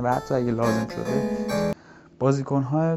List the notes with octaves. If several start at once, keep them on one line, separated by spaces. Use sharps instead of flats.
A4
F#3 A3 A#3 C#4 C5 C#5
F3
G#3 A3 B3
E2 D3 G#3 D4 G5 C#6